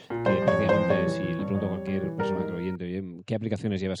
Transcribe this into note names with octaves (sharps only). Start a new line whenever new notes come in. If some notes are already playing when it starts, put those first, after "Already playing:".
A#2
G3 C5
F2
C#5
E3
F2 C5
G3 C#5
E3
E3
G2
F2
G3
G3
E3
G3 A#4
G#2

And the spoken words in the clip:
que prácticamente si le pregunto a cualquier persona que lo oyente, oye, ¿qué aplicaciones llevas